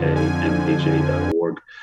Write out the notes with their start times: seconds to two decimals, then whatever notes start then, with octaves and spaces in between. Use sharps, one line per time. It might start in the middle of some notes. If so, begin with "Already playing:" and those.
Already playing: F2 D3 F3
0.15 G#5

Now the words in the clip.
A M H A.org.